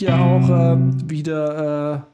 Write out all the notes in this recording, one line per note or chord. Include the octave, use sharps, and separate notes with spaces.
C3 F#3